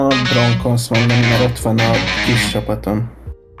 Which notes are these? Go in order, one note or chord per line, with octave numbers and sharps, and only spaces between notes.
G#3
F#3
B2
B2
G#2
F#2
F#2
F#2
G#2
B2
G#2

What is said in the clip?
a Broncos mondani, mert ott van a kis csapatom.